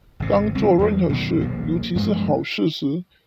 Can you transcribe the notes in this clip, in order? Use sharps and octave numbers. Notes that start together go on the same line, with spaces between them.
G#1 C3
G1 C2 D3 C4
E2 F3 G#3
F#2 B2 D#3
D#1 B1 F3 A#3
G2 F3 G#3 A#3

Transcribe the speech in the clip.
当做任何事，尤其是好事时，